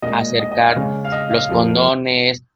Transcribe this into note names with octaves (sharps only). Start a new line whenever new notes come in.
A#2 G#3 D#5
D#5
D#5
F5
C#3 G#3
F5
D#5
F5
F2 F3 A#3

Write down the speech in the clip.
acercar los condones,